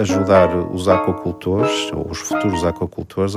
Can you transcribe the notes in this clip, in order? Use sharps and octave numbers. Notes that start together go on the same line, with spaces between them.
C#4 A#4 E5
A#4 C#5 D#5 A5 B5 D#6
D#4 A4 C#5 F5 C#6 D#6
D#4 G#4 B4 E6
D#4 F5 D#6
A#5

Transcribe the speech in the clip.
ajudar os aquacultores, ou os futuros aquacultores,